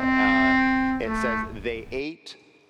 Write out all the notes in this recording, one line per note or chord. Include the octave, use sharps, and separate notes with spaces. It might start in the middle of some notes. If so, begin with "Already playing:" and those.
Already playing: C4
A3